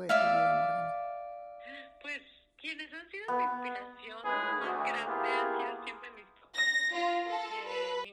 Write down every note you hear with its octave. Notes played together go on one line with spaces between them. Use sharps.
D5 E5 F5
B3
D#2 A2 G#3 G#4 B4
D2
A#3 B3 E4 F4 G4 G#4
A#6
F4
A4
B4